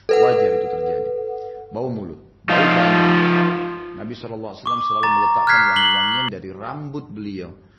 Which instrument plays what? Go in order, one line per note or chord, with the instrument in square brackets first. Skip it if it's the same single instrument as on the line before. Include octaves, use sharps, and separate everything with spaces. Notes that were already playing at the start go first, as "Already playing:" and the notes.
[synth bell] A4 B4 F#5
[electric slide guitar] F3 D#4 F4
[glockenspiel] C#6 D6
A#5 A6
F6 F#6 G#6 B6 C7
F#7 G7